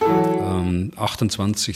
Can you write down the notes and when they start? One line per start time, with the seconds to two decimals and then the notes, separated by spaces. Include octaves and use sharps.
0.01 A4
0.05 E3
0.09 F#3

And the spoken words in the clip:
28